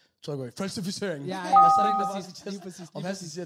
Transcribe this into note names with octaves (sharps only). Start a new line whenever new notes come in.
G5 D#6